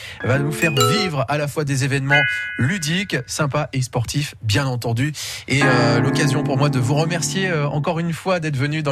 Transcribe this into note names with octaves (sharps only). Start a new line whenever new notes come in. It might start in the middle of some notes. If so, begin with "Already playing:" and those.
G#6
A3 F4
A2 D#7
B3 G#4 B4 E6 F6
F#4
F#6 G#6 B6 C7 D#7 F#7
D3 A3 C4 F4 G#4 D#5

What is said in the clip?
va nous faire vivre à la fois des événements ludiques, sympas et sportifs, bien entendu. Et euh, l'occasion pour moi de vous remercier euh, encore une fois d'être venu dans